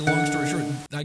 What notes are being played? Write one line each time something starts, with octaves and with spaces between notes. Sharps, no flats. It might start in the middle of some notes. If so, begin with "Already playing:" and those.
D3 D#3 F#5